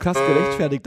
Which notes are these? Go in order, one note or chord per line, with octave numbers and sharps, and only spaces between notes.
C#3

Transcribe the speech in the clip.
krass gerechtfertigt